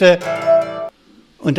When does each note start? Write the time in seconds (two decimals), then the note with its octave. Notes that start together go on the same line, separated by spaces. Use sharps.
0.21 A2 E3 G3 E5
0.36 F5
0.42 E5
0.62 D5